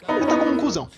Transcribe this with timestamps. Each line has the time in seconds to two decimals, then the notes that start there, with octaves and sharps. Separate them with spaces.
0.08 B3 D#4 E5
0.21 C#4
0.28 B3 D#4 E4
0.48 A#4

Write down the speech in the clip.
Ele tá como um cuzão.